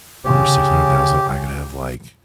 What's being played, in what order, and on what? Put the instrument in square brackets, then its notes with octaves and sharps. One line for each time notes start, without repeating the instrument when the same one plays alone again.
[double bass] C#3 [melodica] G4